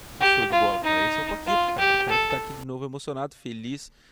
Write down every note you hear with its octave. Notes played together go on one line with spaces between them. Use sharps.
G4
F4
D#4
F4
G4
A4